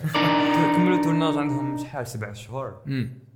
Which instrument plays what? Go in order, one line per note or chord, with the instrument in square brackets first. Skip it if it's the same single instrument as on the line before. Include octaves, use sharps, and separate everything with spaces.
[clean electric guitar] D4 D#4 A#4 D5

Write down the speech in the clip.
تو- كملوا tournage عندهم شحال؟ سبع شهور؟